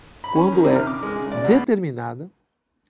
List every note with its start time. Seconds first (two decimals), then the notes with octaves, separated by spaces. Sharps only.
0.24 B5
0.36 C#4
0.52 D#3
0.64 C3
0.76 F6
0.87 D6
1.03 G#3
1.15 C#3
1.32 D5
1.44 B2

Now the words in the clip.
quando é determinada,